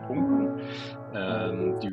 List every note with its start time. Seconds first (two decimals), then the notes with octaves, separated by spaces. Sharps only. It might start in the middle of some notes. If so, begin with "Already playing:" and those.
Already playing: A2 E3 A3
0.17 C#4
0.29 B1 B2 A3 C#4
1.28 B1 A2 A3 E4
1.44 A4
1.60 F#4